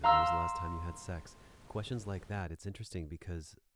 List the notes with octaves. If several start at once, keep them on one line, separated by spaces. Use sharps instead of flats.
F5 A#5 C6 E6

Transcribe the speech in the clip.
and when was the last time you had sex? Questions like that, it's interesting because